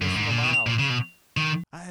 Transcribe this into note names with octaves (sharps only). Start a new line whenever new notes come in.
F#2
G#2
A#2
B2
A#2
C#3
B2
D#3